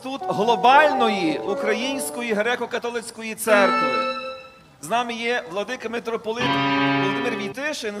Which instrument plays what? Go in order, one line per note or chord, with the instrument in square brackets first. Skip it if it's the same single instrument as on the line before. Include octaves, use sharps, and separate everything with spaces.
[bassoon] F#4
F2
G4
G3
A2
C#4
B3
D4
D3
[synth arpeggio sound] B3 F6 [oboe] A4 [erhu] E6
[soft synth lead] C5
[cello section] C#3 [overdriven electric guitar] G4 B5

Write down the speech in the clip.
тут глобальної української греко-католицької церкви. З нами є владика митрополит Володимир Вітишин